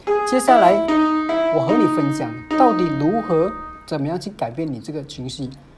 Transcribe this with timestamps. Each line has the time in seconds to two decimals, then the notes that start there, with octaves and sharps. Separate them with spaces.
0.07 G#4
0.48 E4
0.88 D#4
1.29 E4
1.69 D#4
2.51 D#4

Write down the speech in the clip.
接下来，我和你分享到底如何、怎么样去改变你这个情绪。